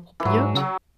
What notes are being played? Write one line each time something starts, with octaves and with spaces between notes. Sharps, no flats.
E3
G#2 F#3
C#3 F#3